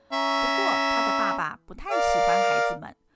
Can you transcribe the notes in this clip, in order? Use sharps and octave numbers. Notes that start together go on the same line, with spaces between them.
C#4 E5 A#5
A#4 D5 F5